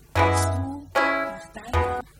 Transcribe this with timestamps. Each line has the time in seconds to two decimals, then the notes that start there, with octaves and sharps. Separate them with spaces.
0.15 F#2 E3 G#3 B3 E4
0.95 G#3 C#4 E4
1.73 E2 B2 G#3 B3